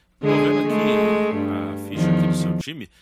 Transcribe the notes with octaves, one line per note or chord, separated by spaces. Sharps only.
D3 G#3 G#4
G#3 A3
G2
E2 D#3 F3